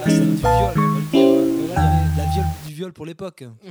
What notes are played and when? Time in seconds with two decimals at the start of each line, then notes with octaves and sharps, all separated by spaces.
0.06 E3 G#3 C#4 D#4
0.42 B1 A#2 B4 F5 A5
0.75 D#3 G#3 C#6
1.13 C#4 E4 G4 C5
1.76 E2 D#3 G5